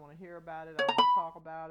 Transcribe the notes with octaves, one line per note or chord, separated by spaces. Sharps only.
C#5
A#5
B5